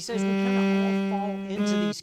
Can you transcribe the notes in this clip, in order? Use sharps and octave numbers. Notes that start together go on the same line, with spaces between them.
G3
G#3